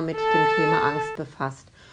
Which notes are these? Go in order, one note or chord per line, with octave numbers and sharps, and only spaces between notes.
A4 A5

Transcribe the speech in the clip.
mit dem Thema Angst befasst.